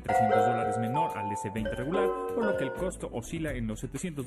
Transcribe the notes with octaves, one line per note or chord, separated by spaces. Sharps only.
B4 C5 F5 F#5 A#5
G#4 A#4 C5 C#5 F#5 E6
A5
C#5
C#4 F#4 A#4 C#5
C5 D#5 A#5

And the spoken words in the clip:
300 dólares menor al S20 regular, por lo que el costo oscila en los 700